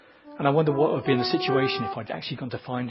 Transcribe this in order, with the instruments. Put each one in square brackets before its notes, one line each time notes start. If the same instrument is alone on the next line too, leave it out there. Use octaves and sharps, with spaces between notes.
[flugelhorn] D4
E4
F#4
G4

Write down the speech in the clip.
And I wonder what would have been the situation if I'd actually gone to find